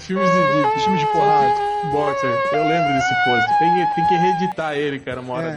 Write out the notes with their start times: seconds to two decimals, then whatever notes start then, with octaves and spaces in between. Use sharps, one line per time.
0.18 C#5
0.64 A4
1.12 G#4
1.60 G#4
2.07 C#5
2.54 F5
3.01 F#5
3.49 G#5
3.95 G#5